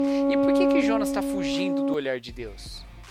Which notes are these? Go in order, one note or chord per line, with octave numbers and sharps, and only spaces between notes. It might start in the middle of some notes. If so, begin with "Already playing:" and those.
Already playing: C#4
C#4